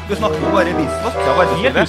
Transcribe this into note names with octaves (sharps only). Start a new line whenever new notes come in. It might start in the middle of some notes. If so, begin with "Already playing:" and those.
F#2 D#3
G3 B3 D#4 E4 F#4
A2 D#3 B3 D#4 G4
E5
G4 B4 C#5 D5 F5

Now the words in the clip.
Du snakker jo bare visvask av arbeidslivet.